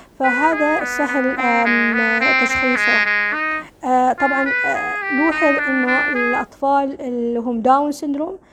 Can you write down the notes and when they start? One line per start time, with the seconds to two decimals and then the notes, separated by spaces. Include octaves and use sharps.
0.24 B4
0.52 G#4
0.80 B3
1.08 B3
1.37 C4
1.65 G#3
1.93 B3
2.21 C4
2.49 C4
2.76 G#3
3.06 G#3
3.33 D#4
4.18 F4
4.46 B4
4.75 G#4
5.02 G4
5.31 D#4
5.58 D4
5.87 D4
6.15 G#4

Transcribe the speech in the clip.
فهذا سهل تشخيصه. طبعا لوحظ إنه الأطفال اللي هم داون سندروم